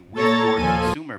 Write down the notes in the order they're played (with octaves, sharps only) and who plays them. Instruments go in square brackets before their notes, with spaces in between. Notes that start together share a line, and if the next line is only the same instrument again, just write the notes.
[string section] A#2 A6 [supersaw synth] A4 C#5 A#5
[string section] D#2 A#2 F3 [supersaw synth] A4 G#5 D#7